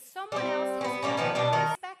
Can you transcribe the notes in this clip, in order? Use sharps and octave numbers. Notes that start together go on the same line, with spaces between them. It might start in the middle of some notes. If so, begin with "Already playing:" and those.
G3 C4
B3 C4
G3 A#3 C#4
D#3 F3 B3
B2 G3 D4
D#3 A#4